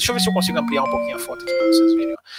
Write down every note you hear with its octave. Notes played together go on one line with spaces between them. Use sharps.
F#3
A#3
C6
D5
F4
C5
E4
D5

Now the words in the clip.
Deixa eu ver se eu consigo ampliar um pouquinho a foto aqui para vocês verem. Ó.